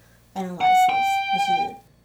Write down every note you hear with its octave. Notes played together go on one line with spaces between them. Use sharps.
F#5
G5